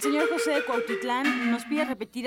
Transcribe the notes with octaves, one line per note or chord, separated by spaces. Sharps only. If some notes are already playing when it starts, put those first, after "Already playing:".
G#4
A#4
A#4
B4
A#4
G4
B3
A#3
B3